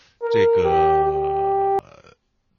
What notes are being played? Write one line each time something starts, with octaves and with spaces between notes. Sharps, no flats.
A#4
G4
G4